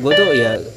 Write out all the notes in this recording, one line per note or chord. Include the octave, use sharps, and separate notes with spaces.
D5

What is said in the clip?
Gue tuh ya